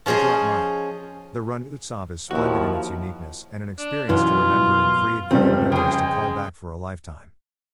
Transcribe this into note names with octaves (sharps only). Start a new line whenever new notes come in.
F3 C#4 G#4 C5 D#5
D#2 F3 E4 F#4
D4
B1 F#2 E3 F4
F1 C#3 G3 C4
C#3 G#3 G#4 G5